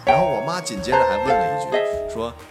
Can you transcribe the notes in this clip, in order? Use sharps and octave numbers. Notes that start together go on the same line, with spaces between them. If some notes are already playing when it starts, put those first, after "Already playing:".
C#5 E5 G5 A#5
B4 C5 A5 A#5
A4 F5
G#4 D#5 E5